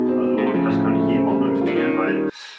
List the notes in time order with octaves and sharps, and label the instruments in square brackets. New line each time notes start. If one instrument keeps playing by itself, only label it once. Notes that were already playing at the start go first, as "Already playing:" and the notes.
Already playing: [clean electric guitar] B2 [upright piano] D#4 G#4
[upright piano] C4
C4
[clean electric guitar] B2 [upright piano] A3
[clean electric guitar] C3
[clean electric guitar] C#3 [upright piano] F3
[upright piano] A2
A3
A3
C4
G3
A#4
F4
[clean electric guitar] D3
[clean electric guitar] D#3 [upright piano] C#4
[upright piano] C#4
G3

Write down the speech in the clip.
Also das kann ich jedem auch nur empfehlen, weil